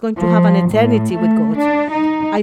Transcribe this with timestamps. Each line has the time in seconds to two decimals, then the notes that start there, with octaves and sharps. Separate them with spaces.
0.17 F3
0.72 A2
1.14 A3
1.55 D4
1.90 D#4